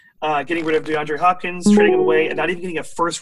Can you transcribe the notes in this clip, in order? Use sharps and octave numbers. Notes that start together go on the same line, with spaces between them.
G#3
G#4
F#4